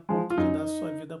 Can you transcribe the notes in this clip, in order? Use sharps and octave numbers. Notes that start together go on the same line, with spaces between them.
F3 G#3
F4
F#2 D#4